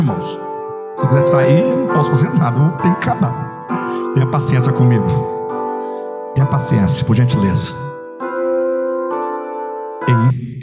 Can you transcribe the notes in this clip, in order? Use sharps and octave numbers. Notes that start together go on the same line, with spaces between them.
G3 D4 A4
F3 C4 E4 G4
B3 F4 A4 D5
A3 E4 A4 E5
G3 B3 F4
G3 B3 D4 A4
G3 B3 D4
E4 B4 D5 F5
E4 B4 E5
C4 F4 B4
D4 A4 D5
E4 B4 F5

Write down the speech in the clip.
irmãos? Se você quiser sair, eu não posso fazer nada, eu tenho que acabar. Tenha paciência comigo. Tenha paciência, por gentileza. E